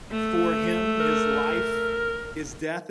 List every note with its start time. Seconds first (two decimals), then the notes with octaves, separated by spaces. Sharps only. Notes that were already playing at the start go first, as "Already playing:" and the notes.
0.11 A3 E5
1.00 A#4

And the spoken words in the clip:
for him, his life, his death,